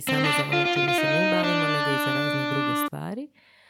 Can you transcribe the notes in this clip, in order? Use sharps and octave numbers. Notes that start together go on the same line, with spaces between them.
C4
D4
F4
F4
F4
F4
D#4
D4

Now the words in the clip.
samo za ono čime se mi bavimo, nego i za razne druge stvari.